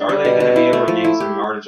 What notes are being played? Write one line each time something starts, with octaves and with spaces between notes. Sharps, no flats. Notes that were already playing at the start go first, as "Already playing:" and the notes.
Already playing: D4
G3
B2
B2
E4
A3
F3
E4
G4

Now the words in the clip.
Are they going to be able to gain some yardage?